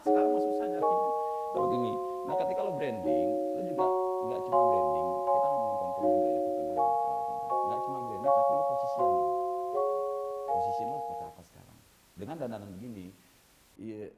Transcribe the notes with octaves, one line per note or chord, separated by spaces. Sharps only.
D#4 G#4 C#5 F#5
A#4 D#5 G#5 C#6
F#4 C5 F5 C6
C#5 F#5 A#5
D#4 F#4 C#5 F5
F#4 C#5 F#5 A#5 C#6
F#4 C#5 F5 G#5 C6
C#5 F5 G#5 C6
D#4 F#4 C#5 F5
A#4 F5 G#5 C#6
F#4 C5 D#5 G#5 C#6
C#5 F5 G#5 C#6
F#4 C5 F5 C6
G#4 C#5 F#5 C#6
A#4 F5 G#5